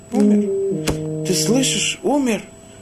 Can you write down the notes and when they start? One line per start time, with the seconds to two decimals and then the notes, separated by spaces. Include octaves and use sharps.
0.14 G#3
0.43 G3
0.72 D#3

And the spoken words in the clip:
Умер. Ты слышишь, умер.